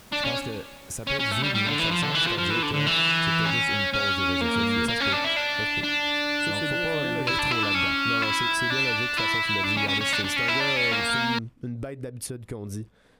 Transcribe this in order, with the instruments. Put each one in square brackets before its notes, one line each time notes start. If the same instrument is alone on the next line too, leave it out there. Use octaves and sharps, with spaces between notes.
[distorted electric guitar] D4
C#4
C#4
C#4
A3
G3
G3
D3
E3
F3
D3
E3
F3
F3
E3
D3
D3
E3
C#4
C#4
A#3
A#3
C#4
D4
E4
D4
D4
E4
D4
E4
D4
C#4
E4
D4
E4
D4
C#4
C#4
C#4
D4
D4
C#4
E4
D4
C#4
A#3